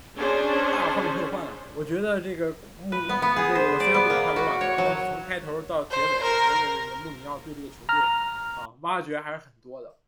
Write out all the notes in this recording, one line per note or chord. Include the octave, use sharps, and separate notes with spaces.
C#4 D4 G#4 C5
B4
B3
B3
G#4
C5
D5
B3
A#3
F#4
C#5
F#3
C5
A#4
A#5 F6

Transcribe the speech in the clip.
大换特换啊！我觉得这个穆穆这个我虽然不怎么看罗马球啊，但是从开头到结尾，我觉得这个穆里尼奥对这个球队啊挖掘还是很多的。